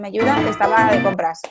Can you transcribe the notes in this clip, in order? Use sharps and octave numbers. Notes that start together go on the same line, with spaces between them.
G#2 A3 C4 E6 B6 D7
A#1 D#4 A4 F#7
D#6
F#4 B4 E5
G#2 B2 C4 E4
C3 A#3 A6 D7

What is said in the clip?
me ayuda, estaba de compras.